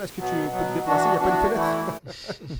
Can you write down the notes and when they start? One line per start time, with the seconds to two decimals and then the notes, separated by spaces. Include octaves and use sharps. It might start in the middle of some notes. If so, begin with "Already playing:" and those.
0.18 B2 F#3 B3
0.52 B2 F#3 B3
0.86 E3 B3 D4 F#4
1.20 E3 B3 D4 F#4
1.54 E3 A3 E4